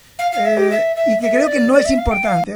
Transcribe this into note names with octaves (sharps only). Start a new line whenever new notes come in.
F5
F5
E5
G4
E5
E5
E5
D5
D5
E5
F5
G5
F5